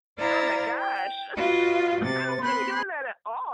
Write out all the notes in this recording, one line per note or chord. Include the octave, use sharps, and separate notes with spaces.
E4 C5 D5 F5 A#5 A6
G5
F4 F#4 B4 D#5
C3 A6
B3 C4 B5 C6 F#6